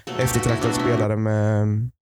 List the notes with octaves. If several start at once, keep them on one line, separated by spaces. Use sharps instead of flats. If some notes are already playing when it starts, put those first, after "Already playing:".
B2 F#3 A3 A4
G4
F#4
E4
B2 F#3 A3 D4
E4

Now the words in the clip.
eftertraktad spelare med,